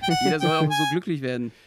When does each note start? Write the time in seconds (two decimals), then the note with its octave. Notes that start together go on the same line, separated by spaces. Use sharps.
0.03 G5
0.10 F#5
0.40 G5
0.70 G#5